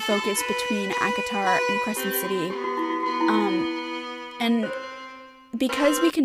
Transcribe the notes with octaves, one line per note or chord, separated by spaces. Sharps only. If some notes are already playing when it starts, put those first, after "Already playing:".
Already playing: A4
F#4
B4
B4
F#4 B4
C4 G4
F#4
B3 G4
F#4
E4
F#4
B3 F#4
E4
E4
C4 C5
C4 B4
B4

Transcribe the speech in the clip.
focused between ACOTAR and Crescent City. Um, and because we can